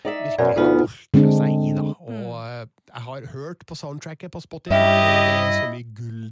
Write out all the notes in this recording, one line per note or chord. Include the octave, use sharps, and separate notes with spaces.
D#4 D5 E5
F#2 B2 D5
D2 F3 B3 D#4 F4 E5
D3 G#3 C4 D4
G2 C#4 E4 G4 D#5 E5